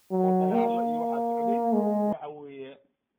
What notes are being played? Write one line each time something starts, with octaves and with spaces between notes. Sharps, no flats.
F#3
A#3
G#3